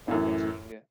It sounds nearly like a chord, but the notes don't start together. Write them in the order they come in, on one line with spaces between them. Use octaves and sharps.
A2 F#2 E3